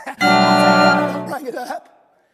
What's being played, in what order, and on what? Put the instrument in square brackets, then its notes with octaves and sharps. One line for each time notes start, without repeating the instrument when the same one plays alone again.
[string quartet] B2 F#3 A3 [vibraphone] G3 F#5 [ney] D4 [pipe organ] F6